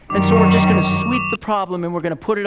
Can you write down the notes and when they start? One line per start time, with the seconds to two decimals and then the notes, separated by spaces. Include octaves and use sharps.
0.10 F#2 D#3 G3 D6
0.36 C#6
0.62 C#6
1.13 D6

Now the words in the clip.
And so we're just going to sweep the problem and we're going to put it